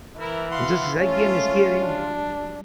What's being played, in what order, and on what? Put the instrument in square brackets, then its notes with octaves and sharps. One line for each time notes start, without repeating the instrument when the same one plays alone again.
[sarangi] E3 [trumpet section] E4 A#4
[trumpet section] F5 F#5 C6
[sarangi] A3 [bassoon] C#4 [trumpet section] F4
[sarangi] D4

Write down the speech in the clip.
Entonces hay quienes quieren